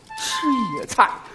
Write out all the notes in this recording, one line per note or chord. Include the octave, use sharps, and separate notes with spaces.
A5
C6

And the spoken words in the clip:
吃野菜，